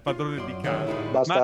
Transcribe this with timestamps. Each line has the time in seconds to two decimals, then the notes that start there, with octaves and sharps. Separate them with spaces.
0.08 F4
0.37 F#2 D5 C6
0.64 D3 D#3 F#3 G#3 C#4 E4
0.87 A2 G3 G#3 D#4 E4